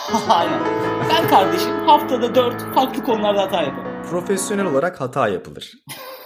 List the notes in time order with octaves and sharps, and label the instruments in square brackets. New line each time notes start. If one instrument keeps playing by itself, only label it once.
[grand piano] G#3 G#4
F#4
D#4
A1 E4
B4
A4
A1 B4
A4
G#3 G#4
E4
G#3
A2
A1
A1
B1 D#4
B1
C#4
B2 B3
B1
C#4
G#3 D#4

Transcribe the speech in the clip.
Aynen. Ben kardeşim haftada dört farklı konularda hata yaparım. Profesyonel olarak hata yapılır.